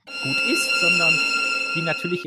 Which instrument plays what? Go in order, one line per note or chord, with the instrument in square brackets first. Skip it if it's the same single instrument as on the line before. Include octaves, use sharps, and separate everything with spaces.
[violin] F6 E7